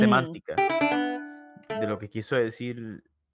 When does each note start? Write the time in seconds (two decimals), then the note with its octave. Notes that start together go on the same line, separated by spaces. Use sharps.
0.58 G4
0.69 E4
0.81 D4
0.91 B3
1.70 A3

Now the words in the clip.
semántica de lo que quiso decir